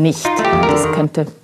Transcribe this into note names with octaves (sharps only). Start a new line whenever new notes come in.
D#4 F4
A3
G4
F2
A#4
D3
D#3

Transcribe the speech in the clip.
nicht. Das könnte